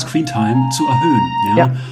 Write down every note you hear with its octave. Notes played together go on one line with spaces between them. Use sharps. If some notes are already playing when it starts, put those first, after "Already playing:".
F5
G#5
A#5
A#5